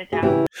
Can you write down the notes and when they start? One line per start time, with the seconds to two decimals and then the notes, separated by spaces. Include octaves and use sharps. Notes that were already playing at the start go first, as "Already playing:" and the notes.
0.13 G#4
0.23 C#3 E3 G4